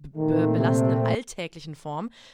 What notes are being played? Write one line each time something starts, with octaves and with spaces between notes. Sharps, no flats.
A#2 D#3 A3 C4
C3